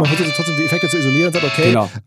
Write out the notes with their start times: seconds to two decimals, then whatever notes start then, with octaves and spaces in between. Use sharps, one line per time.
0.05 E3 G3
0.25 D5
1.35 C#5 E5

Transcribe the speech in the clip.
man versucht trotzdem die Effekte zu isolieren und sagt, okay, genau.